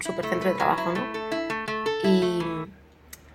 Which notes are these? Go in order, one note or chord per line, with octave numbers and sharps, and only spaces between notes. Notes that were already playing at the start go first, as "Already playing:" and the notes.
E4
A3
B4
F#3
E4
A3
A4
E4
A3
A3
A4
E4
A3
E3